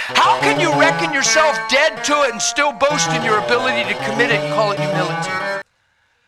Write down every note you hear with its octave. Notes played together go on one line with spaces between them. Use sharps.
B2
B2
C#3
D3
C#3
E3
A3
A#3
E3
D#3
B2
A#2
A2
A#2
B2
C3
C#3
D3
D3
D#3
E3
F#3
G3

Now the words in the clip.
How can you reckon yourself dead to it and still boast in your ability to commit it and call it humility?